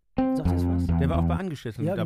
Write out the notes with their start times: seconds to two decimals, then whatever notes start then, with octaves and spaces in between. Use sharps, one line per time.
0.18 C4
0.45 F2
0.89 E2
1.14 E2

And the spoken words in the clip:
sagt ihr das was? Der war auch bei Angeschissen Ja, genau.